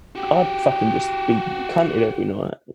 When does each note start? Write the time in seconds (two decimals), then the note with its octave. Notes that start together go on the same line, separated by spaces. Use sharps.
0.15 F#4 G4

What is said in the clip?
I'd fucking just be cunted every night